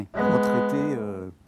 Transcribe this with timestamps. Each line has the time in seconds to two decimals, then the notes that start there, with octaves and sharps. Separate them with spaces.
0.14 G#3 B3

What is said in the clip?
retraiter.